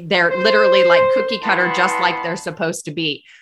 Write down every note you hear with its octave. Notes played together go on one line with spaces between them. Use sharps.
C5
G2 E3 B3 A5 B5 C6